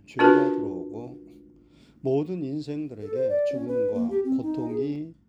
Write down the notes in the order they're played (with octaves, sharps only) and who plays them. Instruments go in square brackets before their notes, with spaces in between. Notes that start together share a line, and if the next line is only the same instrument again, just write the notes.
[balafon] D4 F4 F#4 A#4 B4
[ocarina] A4
C5
D5
C#4
B4
A#3
G4
C4
D#4
G#4
C#4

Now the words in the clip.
죄가 들어오고 모든 인생들에게 죽음과 고통이